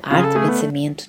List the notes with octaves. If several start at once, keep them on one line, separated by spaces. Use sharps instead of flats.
C#3 F4
G#4
A4
A3 G#4
B3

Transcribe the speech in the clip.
arte, pensamento,